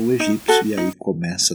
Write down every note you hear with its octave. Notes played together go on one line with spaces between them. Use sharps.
D#4
F#4 A4
D#4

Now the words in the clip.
o egípcio e aí começa